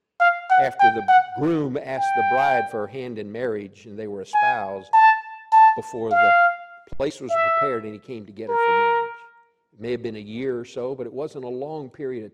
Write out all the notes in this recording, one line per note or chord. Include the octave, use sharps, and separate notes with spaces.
F5
F#5
G5
F#5
G5
G#5
A5
A5
F5
E5
A#4